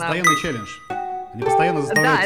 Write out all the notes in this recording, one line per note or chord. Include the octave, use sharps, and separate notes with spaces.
D#6 B6
F#4
G4 A4
A#6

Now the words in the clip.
Постоянный быть. челлендж. Они постоянно заставляют